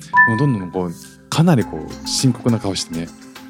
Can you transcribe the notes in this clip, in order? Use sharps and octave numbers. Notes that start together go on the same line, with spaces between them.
B5 A6